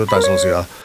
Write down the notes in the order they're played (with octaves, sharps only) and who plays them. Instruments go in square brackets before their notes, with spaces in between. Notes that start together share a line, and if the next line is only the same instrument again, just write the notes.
[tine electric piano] B5
A#4
C#5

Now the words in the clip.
jotain sellaisia